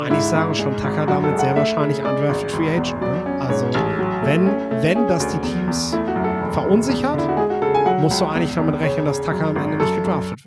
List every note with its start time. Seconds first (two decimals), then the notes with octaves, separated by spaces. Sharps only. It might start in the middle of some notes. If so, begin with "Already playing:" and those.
Already playing: D3
0.10 G#2 E4
0.35 G#2
0.59 G#3
0.84 G#1
1.08 F#2 F#4
1.24 A4
1.31 G#3
1.39 F#5
1.56 A3 E5
1.80 C#3
2.04 G#3 D5
2.29 G#1
2.53 E1
2.77 E2
3.01 F#3 D5
3.26 C#4
3.49 G#2 C#5
3.75 A1
3.99 F#3
4.23 A3
4.46 C#4
4.71 A3
4.95 C#4 G#4
5.20 D2
5.43 E2
5.67 E2
5.93 A3 E4
6.08 F#4
6.16 F#2
6.24 A4
6.41 E1
6.65 C#3
6.89 E2
7.14 D3 E4
7.29 F#4
7.37 G#3 G#4
7.50 F#4
7.62 C#3 A4
7.74 G#5
7.86 F#3 F#5
8.11 C#2
8.35 E2
8.58 E2
8.83 C#3 C#5
9.07 C#3
9.32 F#2
9.56 G#1
9.80 F#2 A4
10.04 F#2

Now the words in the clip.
eigentlich sagen, schon Tucker damit sehr wahrscheinlich undrafted Free Agent. Ne? Also, wenn, wenn das die Teams verunsichert, musst du eigentlich damit rechnen, dass Tucker am Ende nicht gedraftet